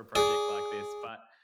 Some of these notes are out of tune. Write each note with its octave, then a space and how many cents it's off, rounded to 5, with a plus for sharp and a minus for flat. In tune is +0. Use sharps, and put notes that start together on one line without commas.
G#4 +0 D5 -20